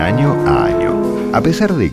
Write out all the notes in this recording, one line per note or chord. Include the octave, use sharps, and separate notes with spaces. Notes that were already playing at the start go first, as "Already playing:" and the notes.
Already playing: D#4
D3
F3
F3
E4
A4
G#3
B3